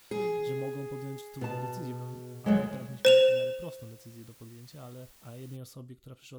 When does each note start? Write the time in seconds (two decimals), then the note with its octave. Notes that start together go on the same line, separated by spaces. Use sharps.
0.11 G#4
1.41 B2 A5
2.46 D2 F#3 G#3
3.05 C5 E7 F7